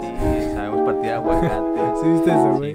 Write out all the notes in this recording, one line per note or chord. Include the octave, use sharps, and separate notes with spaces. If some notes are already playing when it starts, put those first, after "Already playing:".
Already playing: F3 G#3 C#4
A#3 D#4 G4
A#3 D#4 G4
E4 G#4 B4 E5
E4 G#4 B4 E5
A3 C#4 F#4